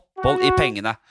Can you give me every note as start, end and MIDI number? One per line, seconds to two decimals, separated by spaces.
0.19 0.68 66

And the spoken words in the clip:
opphold i pengene.